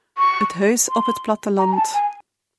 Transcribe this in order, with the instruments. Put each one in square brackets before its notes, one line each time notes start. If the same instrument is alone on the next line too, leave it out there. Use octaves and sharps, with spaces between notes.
[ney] C#6
C6
A#5
G#5
A5
G#5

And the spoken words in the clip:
het huis op het platteland.